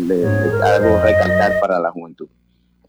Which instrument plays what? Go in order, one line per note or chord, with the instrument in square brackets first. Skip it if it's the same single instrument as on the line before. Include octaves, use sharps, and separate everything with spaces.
[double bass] G#2 [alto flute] C#5
[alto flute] G#4
[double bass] G#2 [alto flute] A#4
[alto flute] C5
[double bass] F2 [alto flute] D#5
[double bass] F#2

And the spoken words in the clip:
hago recalcar para la juventud.